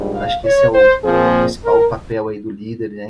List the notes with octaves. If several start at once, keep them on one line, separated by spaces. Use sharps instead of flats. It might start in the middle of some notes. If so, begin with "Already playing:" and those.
Already playing: A#1 G#2 G3
F5
C#5
C5
A#2 F3 C4 G#4
A#4